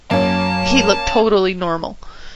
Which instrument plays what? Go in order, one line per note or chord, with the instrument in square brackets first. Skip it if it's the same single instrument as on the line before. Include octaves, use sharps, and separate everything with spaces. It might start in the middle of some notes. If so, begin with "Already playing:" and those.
[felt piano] F#2 [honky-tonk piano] A#3 C#4 [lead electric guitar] A5